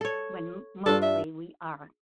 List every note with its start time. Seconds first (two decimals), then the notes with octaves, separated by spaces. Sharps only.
0.01 A4 C#5
0.86 G2 D4 F4 A4
1.02 E5